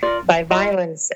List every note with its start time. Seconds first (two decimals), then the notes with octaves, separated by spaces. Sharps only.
0.02 F4 A#4 D5
0.50 F4 A#4 D#5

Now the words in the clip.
by violence.